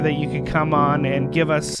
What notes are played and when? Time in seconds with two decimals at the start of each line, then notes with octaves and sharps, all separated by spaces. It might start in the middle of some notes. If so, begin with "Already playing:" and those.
Already playing: D2 C3 F#3 B3 F#5
0.31 D2
0.75 C3 F#3 B3
1.19 D2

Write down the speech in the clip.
that you could come on and give us